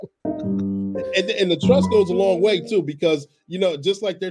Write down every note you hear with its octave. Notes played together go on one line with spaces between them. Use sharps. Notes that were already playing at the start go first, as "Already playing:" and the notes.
D#4
G2
C5
F#2
B5
A#3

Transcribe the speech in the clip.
And and the trust goes a long way too because you know just like they're